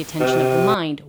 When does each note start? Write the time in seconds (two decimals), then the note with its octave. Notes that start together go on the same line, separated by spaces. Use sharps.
0.20 C3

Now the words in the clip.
attention of the mind,